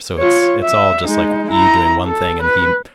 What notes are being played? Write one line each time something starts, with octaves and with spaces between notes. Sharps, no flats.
F4 C#5
E5
G#3 D#4
E4 A#5
A4
B4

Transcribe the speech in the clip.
So it's it's all just like you doing one thing and he